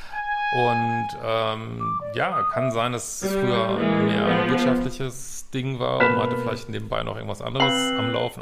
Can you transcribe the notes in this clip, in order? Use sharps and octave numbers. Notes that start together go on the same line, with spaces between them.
G#5
D6
D5
C5
D#6
E5
G3
E3 G#3 A#3
F3 B3
B2 A#3 B4 F6 B6 E7
C4 B4 F5 B5 C7 F#7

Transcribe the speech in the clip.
Und ähm, ja, kann sein, dass es früher mehr ein wirtschaftliches Ding war und man hatte vielleicht nebenbei noch irgendwas anderes am Laufen.